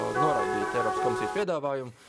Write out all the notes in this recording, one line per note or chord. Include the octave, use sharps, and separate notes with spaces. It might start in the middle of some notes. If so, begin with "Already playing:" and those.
Already playing: E4 G#4
F#4 B4
F#3
G#4
E4 F#4
F#3 G#4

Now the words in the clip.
noraidīt Eiropas komisijas piedāvājumu,